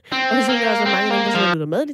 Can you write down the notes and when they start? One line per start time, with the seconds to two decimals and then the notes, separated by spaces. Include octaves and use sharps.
0.12 C4
0.49 A#3
0.86 C4
1.11 A#3
1.35 F3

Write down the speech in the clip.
og det tænker jeg også, at mange af dem, der sidder og lytter med, de